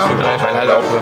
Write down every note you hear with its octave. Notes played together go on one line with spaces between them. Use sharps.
F2 G#2 D3 C#5
G#4 A#4 C5 D5 F#5 A5
A#4 C5 F#5 G#5
C#5 D#5 F5
F#3 D#4 A4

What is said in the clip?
vergleichbar. Weil halt auch,